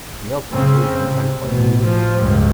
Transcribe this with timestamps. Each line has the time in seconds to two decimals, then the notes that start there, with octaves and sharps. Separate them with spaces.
0.51 C#3 C4
1.02 C3
1.43 A1 B2
1.83 F3
2.17 C#2 G2